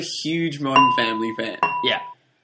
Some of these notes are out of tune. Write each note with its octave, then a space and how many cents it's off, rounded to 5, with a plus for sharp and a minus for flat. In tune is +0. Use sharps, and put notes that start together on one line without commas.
B5 +25
B5 -10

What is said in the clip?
huge Modern Family fan. Yeah,